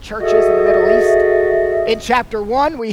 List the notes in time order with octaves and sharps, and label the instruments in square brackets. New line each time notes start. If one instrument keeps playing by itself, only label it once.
[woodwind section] F#4 G#4 A4 D#5 E5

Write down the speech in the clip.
churches in the Middle East. In chapter 1, we